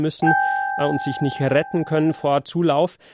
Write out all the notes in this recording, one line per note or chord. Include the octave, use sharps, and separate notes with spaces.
G5 G#5 G6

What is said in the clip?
müssen und sich nicht retten können vor Zulauf.